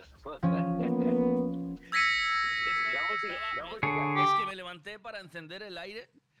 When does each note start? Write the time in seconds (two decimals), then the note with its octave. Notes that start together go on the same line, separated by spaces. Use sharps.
0.43 F3 C#4
0.79 A#3 B3
1.92 E6 G#6 A#6 B6 C#7 D#7
3.83 D3 G#4 C#5
4.16 G4